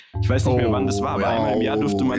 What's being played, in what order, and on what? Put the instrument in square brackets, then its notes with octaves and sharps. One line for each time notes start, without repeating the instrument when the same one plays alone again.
[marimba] E2 G#2